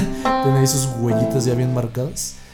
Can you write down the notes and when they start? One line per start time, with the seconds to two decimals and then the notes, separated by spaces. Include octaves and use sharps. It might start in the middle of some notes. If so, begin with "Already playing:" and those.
Already playing: C3
0.25 C4
1.09 E3 A3 E4